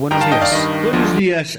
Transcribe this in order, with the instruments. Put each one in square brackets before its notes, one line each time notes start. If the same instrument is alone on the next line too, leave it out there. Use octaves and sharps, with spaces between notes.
[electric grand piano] G2 D#3 G5 A#5
F5 A5
D#5 G5
D5 F5
G2 D#3 D#5
D2 D3 F3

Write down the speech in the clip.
Buenos días. Buenos días.